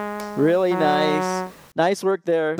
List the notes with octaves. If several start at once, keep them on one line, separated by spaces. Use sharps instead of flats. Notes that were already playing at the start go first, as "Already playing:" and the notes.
Already playing: G#3
F#3